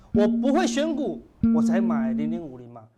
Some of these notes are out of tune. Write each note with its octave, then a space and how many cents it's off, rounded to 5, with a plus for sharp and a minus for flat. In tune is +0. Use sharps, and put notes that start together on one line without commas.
A#3 -5
A#3 -40